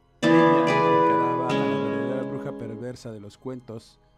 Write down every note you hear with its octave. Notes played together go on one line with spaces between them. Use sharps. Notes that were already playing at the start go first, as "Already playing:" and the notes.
E3 B3 C5 D5
G#4 B4 D5
G#3 C#4